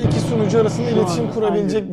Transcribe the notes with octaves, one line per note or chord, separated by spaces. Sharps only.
A#2 D3 E3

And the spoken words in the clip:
iki sunucu arasında Şu iletişim anda kurabilecek aynen.